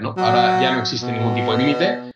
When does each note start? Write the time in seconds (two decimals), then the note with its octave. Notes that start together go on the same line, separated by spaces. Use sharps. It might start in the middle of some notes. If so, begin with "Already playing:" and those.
0.17 F#3
1.02 B2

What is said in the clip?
¿no? Ahora ya no existe ningún tipo de límite